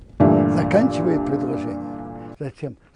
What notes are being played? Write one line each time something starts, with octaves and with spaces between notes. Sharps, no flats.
G2 A#2 D3 E3 G3 A3